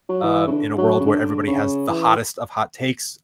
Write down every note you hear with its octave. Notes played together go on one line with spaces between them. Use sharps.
F#3
E3
C#3
D3
F#3
C#3
D3
C#3
E3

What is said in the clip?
um, in a world where everybody has the hottest of hot takes.